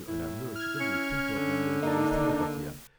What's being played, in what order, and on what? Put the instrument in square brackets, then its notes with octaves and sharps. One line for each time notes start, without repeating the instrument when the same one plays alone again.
[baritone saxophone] A2 [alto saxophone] E4
[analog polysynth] F6 G#6
[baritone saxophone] C#4
[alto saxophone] D3
[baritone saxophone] A#3 [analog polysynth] D4 D#4